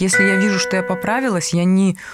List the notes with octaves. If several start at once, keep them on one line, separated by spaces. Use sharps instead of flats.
B3 F#6 B6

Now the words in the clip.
Если я вижу, что я поправилась, я не